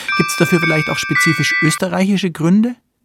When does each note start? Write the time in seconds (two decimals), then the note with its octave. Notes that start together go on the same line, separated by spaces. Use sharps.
0.08 D6 G6 D7
0.62 D6 G6 C#7
1.15 D6 F#6 B6